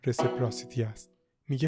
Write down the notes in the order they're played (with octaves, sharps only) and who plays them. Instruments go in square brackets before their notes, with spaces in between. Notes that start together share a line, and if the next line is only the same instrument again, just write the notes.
[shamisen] F#3 B3 E4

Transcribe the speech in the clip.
رسپراسیتی است. میگه